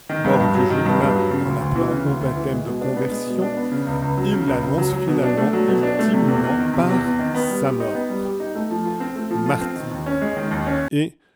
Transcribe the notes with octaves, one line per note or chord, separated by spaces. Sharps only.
D#3
G2
G2
F#3
D#3
G2
G2
F#3
C#3
D2
D2
E3
C#3
D2
D2
E3
G#3
B2
D4
B3
G#3
B2
D4
B3
C#3
C#2
C#2
F#3
C#3
C#2
C#2
F#3
F#3
B2
D4
A3
F#3
B2
D4
A3
C3
E2
E2
D#3
C3
E2
E2
D#3
B3
G3
G4
D#4
B3
G3
G4
D#4
A3
F3
F4
C4
A3
F3
F4
C4
D#3
D#2
C#4
G#3
D#3
D#2
C#4